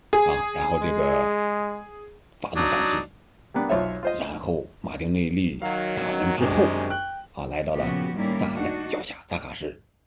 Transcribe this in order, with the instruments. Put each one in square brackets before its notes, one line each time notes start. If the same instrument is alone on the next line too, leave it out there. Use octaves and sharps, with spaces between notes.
[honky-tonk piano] G#4
[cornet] G#3
[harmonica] F#3 D4 D#4
[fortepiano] G3 A#3 B3 D4
B1 F4 C5 C#5 E5
F4 C5 D#5
[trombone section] D#3 F#3 [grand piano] F5
[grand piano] F#2 D4 [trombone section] C3 D#3 G#3
[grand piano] G5 F#6
[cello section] A#2 C#3 F3 B3 F#4 G4
A2 D#3 G3 A#3 C#4 E4
D4 D#4 F#4